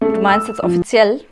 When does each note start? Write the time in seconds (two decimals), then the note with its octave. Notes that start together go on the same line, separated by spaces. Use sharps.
0.01 A3
0.28 E6
0.63 F3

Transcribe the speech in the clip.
Du meinst jetzt offiziell?